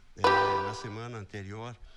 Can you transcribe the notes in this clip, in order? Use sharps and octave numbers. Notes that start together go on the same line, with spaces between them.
G4 B4